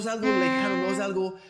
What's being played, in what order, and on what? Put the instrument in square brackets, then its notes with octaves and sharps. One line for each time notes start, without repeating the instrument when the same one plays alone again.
[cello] C4